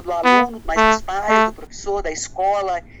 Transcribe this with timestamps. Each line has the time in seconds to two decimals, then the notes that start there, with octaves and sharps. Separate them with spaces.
0.25 B3
0.77 A3
1.29 A3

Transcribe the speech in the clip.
do aluno, mas dos pais, do professor, da escola escola